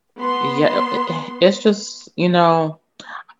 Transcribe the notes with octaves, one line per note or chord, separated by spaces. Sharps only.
B3 C6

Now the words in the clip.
Yeah, it's just, you know,